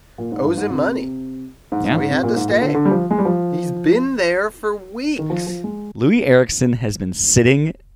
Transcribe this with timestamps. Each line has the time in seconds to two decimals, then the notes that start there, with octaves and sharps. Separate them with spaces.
0.18 A#2
0.32 G#2
0.44 G2
0.57 G#2
0.70 C3
1.72 G#2
1.84 G#2
1.97 G#2
2.10 C3
2.23 A#2
2.36 G#2
2.49 A#2
2.61 D3
2.74 D3
2.85 G3
2.91 F3
3.11 G#3
3.18 G3
3.25 F3
5.19 D#3
5.30 F3
5.47 F3
5.64 G#3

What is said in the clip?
owes him money, Yeah. so he had to stay. He's been there for weeks. Loui Eriksson has been sitting